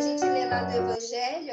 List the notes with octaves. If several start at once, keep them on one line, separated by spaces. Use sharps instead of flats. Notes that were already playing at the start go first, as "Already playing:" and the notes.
Already playing: D4
F#4
F#2
F#4